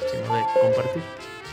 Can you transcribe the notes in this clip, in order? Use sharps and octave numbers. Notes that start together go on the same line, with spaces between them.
C5
A5
C5